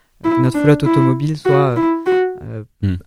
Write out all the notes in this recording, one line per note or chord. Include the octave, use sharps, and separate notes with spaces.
E4
D4
E4
F#4
E4
F#4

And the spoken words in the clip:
que notre flotte automobile soit euh, Hmm.